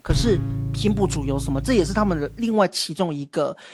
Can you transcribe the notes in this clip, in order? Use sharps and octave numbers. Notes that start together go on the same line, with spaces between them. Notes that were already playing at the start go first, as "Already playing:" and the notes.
A1 C#3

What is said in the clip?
可是平埔族有什么？这也是他们的另外其中一个